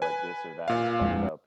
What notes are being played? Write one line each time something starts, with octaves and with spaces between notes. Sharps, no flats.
B4 G#5
A#2 F5
F2 G#3